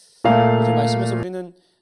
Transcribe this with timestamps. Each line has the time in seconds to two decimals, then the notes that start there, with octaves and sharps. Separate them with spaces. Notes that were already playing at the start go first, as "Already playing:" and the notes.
0.24 A#2 A3 F5